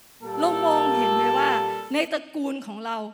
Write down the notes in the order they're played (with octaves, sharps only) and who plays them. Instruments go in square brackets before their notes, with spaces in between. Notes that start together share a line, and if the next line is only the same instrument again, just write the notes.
[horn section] A#2 G3 A#3 A4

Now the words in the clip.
เรามองเห็นไหมว่าในตระกูลของเรา